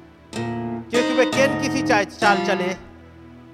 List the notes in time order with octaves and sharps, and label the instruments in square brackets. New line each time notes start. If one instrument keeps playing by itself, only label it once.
[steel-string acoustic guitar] D2 A#2
D#4 B4 C5
D2 G#2 D#4
F3 G3 F4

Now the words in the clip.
क्योंकि वे कैन किसी चाल चले।